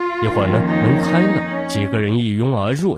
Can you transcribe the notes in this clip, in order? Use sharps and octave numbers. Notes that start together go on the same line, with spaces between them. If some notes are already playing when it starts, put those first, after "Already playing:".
Already playing: F4
F2 D#3 A#3 C#4
D#4
D#4
C#4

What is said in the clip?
一会儿呢，门开了。几个人一拥而入。